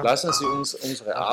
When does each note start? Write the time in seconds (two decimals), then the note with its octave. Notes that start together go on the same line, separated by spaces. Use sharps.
0.29 D#6
0.44 C#6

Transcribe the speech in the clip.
lassen Sie uns unsere Aha.